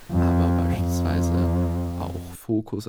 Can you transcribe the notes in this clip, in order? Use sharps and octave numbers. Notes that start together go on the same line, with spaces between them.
F2
F2